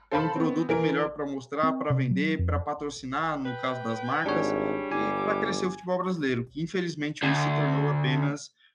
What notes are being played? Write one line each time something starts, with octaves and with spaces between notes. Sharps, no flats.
A4 C5 F5 A5 B5
B3 C4
E3 A#4 D7
C4
C3
F#3
F2
B4 G5
G#1 G3 D4 G#4 C#5
G1 G#5 D6
D2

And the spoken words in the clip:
Ter um produto melhor para mostrar, para vender, para patrocinar, no caso das marcas, e para crescer o futebol brasileiro, que infelizmente hoje se tornou apenas